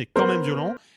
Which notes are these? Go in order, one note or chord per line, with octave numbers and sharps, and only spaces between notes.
B3 A#4 C5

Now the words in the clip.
est quand même violent